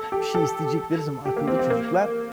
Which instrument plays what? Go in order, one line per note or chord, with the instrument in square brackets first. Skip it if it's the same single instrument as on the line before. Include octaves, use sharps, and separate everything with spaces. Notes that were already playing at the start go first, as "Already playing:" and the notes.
Already playing: [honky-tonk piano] A4
G4
A4
G4
A#3
C4
C4
A#3